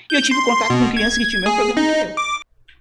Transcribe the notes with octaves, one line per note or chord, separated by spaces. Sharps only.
G6
C6
B2
G#6
G#4
D#4
D6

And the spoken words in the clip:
E eu tive contato com crianças que tinham o mesmo problema que eu.